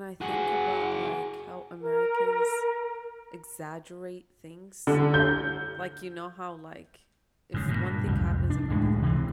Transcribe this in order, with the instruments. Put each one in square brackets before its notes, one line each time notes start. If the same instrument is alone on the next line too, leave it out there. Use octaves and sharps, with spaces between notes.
[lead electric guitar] F#4 G#4 [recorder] F#5
[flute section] A#4
[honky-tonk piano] D3
G6
[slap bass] G#2 C#3
G2 A#2
C2 F2 G#2
D4
C#2 A2 G#3
C3 E3 C4